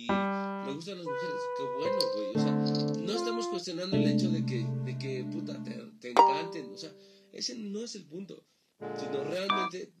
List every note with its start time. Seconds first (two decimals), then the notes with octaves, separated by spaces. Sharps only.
0.09 G3
1.06 B4
1.85 C5
2.35 D3 A3 C4
3.13 F4
3.92 C3 G#3 A3 D4
6.17 G3 A#5
8.81 A#2 D3 G#3
9.50 B3 D#4 E4 D6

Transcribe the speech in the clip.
y me gustan las mujeres. Qué bueno, güey. O sea, no estamos cuestionando el hecho de que, de que puta, te, te encanten. O sea, ese no es el punto. Sino realmente